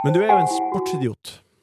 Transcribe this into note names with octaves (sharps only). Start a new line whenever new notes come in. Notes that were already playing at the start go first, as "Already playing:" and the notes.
Already playing: G5 A5
C5
G4 F#5 G#5
E4
F#4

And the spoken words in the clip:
Men du er jo en sportsidiot.